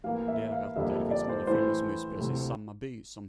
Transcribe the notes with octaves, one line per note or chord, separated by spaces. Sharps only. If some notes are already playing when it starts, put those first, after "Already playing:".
A2 E3 A#3 F5
E5
F5
F2 D3 G3 A#3 E5
D5
C5
A2 E3 A3 C5
D2 C3 E3 A3